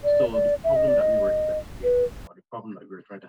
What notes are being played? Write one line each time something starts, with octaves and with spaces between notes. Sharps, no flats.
D5
D5
E5
D#5
D5
D#5
B4